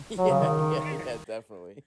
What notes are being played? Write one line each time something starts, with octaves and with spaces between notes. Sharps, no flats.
F#3
C#3
D#3